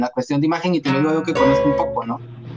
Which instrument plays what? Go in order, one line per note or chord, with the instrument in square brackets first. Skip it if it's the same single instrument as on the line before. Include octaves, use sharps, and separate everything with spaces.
[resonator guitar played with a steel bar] F#3
[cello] D2 C#4 [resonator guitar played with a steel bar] B4 C#5